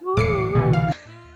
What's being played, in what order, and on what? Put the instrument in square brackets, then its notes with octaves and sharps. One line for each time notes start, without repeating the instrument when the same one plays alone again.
[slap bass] A2 C#3 E3 [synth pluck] D6 C7 C#7
[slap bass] C2 D3 [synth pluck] B2 E3
[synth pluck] F5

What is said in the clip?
Uh.